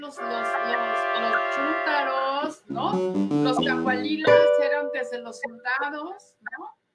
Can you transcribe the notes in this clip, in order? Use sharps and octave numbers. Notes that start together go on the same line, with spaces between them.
F4 G4 C#5 D5 E5 F5
C#2
F#3
G2
D3
E2
G#2
B4 D5